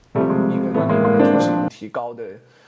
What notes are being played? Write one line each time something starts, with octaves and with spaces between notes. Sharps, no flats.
C3 F3 G3 A3
G#3
A2 E3 A3 B3
G#3 A#3
G#3 A#3
C4 D4
A#2 F3 C4 D4